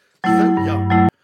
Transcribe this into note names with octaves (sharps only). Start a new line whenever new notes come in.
F#3 A3 E4
G2
F#3 A3 E4